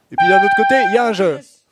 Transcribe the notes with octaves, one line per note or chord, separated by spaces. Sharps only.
G5